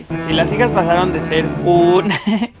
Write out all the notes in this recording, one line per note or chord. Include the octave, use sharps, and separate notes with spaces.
E3
D2
D2
E3
D2
E3
D2
D2
E3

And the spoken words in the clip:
Sí, las hijas pasaron de ser un,